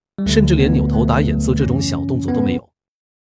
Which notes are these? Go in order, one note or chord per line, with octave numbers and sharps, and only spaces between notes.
G3
D2 D3 A3
B3
A3
F#3
F#2 C#3 E3 C#4
B3